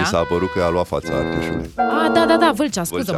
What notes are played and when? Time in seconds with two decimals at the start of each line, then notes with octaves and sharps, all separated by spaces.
0.17 B4
1.04 E2 C5
1.78 A2 A#3 C#5 F5 F#5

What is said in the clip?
mi s-a părut că a luat fața Argeșului A, da, da, da, Vâlcea, scuză-mă.